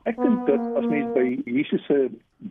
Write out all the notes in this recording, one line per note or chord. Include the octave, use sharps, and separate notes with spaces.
B3
A#3
A#3